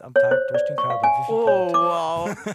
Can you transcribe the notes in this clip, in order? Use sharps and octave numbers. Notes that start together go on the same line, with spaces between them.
C#5
C5
D5
C#6
F5
G#5
C#5
D6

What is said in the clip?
am Tag durch den Körper? Oh, Blut? wow.